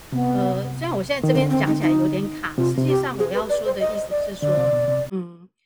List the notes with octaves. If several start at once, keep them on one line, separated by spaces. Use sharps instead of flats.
C3 B3
D#3
D3 C4
C4
D#4
D#4
C3 F4
C3
G4
G#4
B4
D5
C5
D#5
D5
D3 D5
C3
B2
C3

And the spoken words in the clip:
呃，虽然我现在这边讲起来有点卡，实际上我要说的意思是说，嗯，